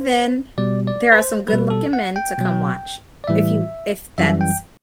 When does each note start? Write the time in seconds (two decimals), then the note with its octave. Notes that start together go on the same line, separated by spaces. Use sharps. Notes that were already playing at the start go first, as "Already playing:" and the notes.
Already playing: C5
0.58 B2 G3 D5
0.87 D5
1.12 B4
1.18 C5
1.48 B2 G3 B4
1.70 A4
1.93 F#5
2.16 G5
2.38 B2 F#3
3.24 D5
3.27 A2 E3 G3 E5
4.18 F#2 E3 G3 E5
4.41 G5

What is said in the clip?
than there are some good looking men to come watch. If you if that's